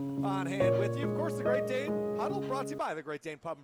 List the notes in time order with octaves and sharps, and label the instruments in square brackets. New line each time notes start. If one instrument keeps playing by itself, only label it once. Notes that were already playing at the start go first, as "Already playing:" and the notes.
Already playing: [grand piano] C#3
C#3
A#2 C#5
G#3
G#3 D#5
G#3
C#3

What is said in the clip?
on hand with you. Of course, the Great Dane Huddle brought to you by the Great Dane Pub and